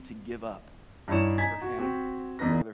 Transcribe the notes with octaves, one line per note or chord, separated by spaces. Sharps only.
G2 D#4 E4 C#5 E7
D#4 G#5 G#6 B6
F#4
C4 F#4 G4
E2 D#4 B4 A#6